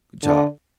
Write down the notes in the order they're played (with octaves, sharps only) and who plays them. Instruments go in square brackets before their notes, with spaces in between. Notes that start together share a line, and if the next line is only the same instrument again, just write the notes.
[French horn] D3